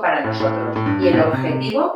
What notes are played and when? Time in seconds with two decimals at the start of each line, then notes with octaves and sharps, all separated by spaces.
0.24 A2
0.40 A2
0.76 A2
0.86 G2
1.02 G2
1.13 B2
1.17 A2
1.33 C3
1.49 C3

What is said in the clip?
para nosotros y el objetivo